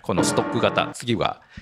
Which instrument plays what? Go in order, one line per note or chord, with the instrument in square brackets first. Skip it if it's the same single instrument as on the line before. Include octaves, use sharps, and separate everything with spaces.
[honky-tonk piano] B1 E2 G#3 D4 A#4 F6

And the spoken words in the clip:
このストック型、次は